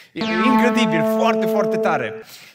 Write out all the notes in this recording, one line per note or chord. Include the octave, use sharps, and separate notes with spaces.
A3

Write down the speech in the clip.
Incredibil, foarte, foarte tare.